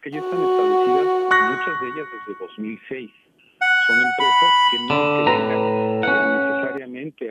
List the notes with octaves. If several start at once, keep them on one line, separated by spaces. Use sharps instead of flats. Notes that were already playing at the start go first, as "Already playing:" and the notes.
F#4
C#6 F#6 A#6
F#5
B5
D3
A2 B4 A#5
C#4 F#5